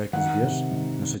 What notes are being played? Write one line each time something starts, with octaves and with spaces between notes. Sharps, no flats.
D#3 F#5
C3
D#3